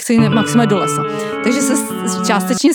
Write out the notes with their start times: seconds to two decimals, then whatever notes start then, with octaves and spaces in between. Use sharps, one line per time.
0.18 D3
0.32 B4
0.47 D3
0.76 D3 A4
1.04 G#3
1.32 C#4
1.61 A3
1.90 F#3
2.18 F#3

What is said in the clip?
chci maximálně do lesa. Takže se částečně